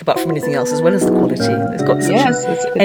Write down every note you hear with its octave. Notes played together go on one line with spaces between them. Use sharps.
E4 F#4 C5
B3 B4 A5
F#3 B3 D#4 E4 F#4 G#4
A2 A#3 C#4 F5 G5
C#3 G#3 D4 F#4 E5 A#6
B4 F#5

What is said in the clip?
apart from anything else, as well as the quality. It's got such Yes, an it's- it's-